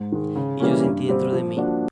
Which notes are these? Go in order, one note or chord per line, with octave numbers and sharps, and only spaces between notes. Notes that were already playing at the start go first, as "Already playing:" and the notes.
Already playing: G#2
D#3 G#3
C#3
E3 G3 A#3 C#4
G2
D3 G3 C4
F3
A#3 D4 F#4